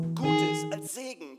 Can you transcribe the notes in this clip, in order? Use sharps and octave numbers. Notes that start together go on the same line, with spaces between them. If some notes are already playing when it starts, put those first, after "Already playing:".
Already playing: E3
D#3 G#4